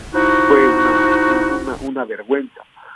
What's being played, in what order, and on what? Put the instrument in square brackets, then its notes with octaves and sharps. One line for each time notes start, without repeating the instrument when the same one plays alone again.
[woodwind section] F3 D#4 E4 F#4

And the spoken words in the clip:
fue una una, una vergüenza